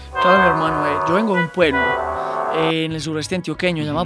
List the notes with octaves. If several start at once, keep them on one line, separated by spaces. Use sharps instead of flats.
F#2 F#3 B3 C5
B4
D2 C3 F#3 A3 B4